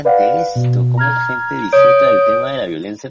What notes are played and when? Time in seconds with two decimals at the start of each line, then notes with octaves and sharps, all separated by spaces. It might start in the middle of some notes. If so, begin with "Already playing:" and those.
0.05 B4 D5 F5 F#5
0.56 B2
0.97 A#5 F6 G#6
1.72 C#5 D#6 G6 D7